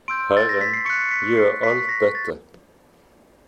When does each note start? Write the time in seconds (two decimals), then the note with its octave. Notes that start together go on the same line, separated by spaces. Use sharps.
0.08 C6 E6 G6 D7
0.37 A6
0.49 A#6
0.61 B6
0.74 C7
0.85 C#6 F#6 C#7
1.11 B6
1.37 C7
1.63 C#6 F#6 B6
1.89 A#6
2.15 A6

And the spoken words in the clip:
Herren, gjør alt dette.